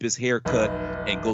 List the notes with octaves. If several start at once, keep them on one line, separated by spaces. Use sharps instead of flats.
F1 B1 B4 D#5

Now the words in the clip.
his hair cut and go